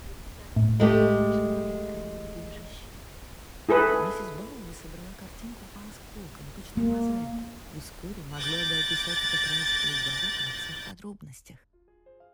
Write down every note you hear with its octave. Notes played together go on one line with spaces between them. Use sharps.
A2
G#3 A3 G4
E4 G#4 A4 B4
A#3
D6 F#6 G6 A6 A#6